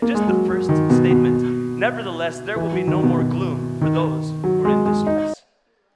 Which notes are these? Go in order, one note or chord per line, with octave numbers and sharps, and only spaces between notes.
A#3
G#3
F#3
F#3
D#3
B2
B2
E3
F#3
D#3
B2
B2
D#3
F#3
G#3
G#3
D#4